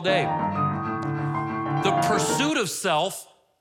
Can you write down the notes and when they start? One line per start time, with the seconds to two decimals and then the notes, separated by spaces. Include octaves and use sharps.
0.08 D#3 F5
0.18 G5
0.23 F2
0.29 A#5
0.39 G2 A#5
0.55 D3 D#6
0.71 A2
0.86 A2
1.03 D3
1.18 D3
1.34 A2 C6
1.50 A2
1.66 D3 G5
1.77 G5
1.82 F2
1.87 F5
1.97 F2 F5
2.13 D#3 A4
2.29 D#3 A#4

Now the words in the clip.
day the pursuit of self